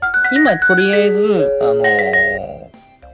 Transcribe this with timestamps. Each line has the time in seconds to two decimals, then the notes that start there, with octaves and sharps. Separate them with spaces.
0.02 F#5 F6
0.14 F#6
0.24 F#5 B6
0.36 A#6
0.47 F#5 G#6
0.62 F#6
0.70 F#5
0.78 G#6
0.93 G#4 B6
1.15 G#4
1.39 C#5
1.61 G#4
1.84 F#5 A#6
1.99 B6
2.06 F#5
2.13 A#6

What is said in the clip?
今とりあえず、あのー